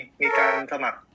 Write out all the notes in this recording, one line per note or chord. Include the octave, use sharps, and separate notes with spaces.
A4 A#4 C#5 E5 G5